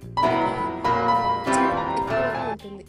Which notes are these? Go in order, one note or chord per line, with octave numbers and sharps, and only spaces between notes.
B5
A2 F#3 B3 E4 A#5
A#2 F#3 A#3 B5
B5
A2 E3 G3 C4 F4
A#5
A#2 F#3 A3
G#5
A5